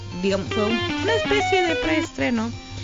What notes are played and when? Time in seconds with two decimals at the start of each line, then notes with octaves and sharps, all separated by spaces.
0.52 G4
0.70 F4
0.90 D4
1.08 D#5
1.26 C#4
1.40 F#5
1.70 B4
1.83 E4